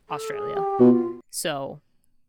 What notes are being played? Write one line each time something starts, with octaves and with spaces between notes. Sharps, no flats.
A4
G#4
G4
B2 F4 F#4